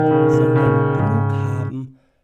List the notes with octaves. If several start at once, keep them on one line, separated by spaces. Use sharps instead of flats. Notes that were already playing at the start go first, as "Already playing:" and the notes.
Already playing: B2 D#3
C#3
B2
C#3
A#2
G#2 C#3